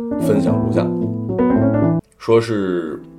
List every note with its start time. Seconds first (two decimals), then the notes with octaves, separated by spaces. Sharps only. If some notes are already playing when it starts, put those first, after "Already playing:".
Already playing: A#3
0.11 D4
0.20 E3 C#4
0.35 C4
0.47 A2 B3
0.74 F3
1.01 A2
1.29 F#3
1.39 B3
1.50 C4
1.55 A2
1.62 C#4
1.74 D4
1.82 E3